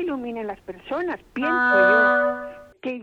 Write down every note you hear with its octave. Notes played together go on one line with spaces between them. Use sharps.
B3
D5